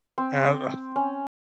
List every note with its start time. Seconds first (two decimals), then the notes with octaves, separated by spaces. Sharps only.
0.18 C4
0.96 C#4